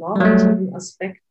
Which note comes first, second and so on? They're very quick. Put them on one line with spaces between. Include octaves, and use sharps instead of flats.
G3 F#3 A3